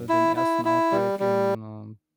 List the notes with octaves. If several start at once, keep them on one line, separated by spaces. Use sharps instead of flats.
E4
E4
E4
G3
G3